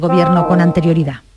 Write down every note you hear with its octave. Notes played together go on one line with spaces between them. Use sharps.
C4
F3
D#3